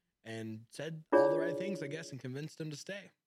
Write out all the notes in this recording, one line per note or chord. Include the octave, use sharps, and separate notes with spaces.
D4 E4 F4 G#4 C#5 D5